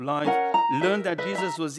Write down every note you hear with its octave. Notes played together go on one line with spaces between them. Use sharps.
C#4 A#4 F#5
A#5
A#4 E5
B4 D#5 E5
E5 A#5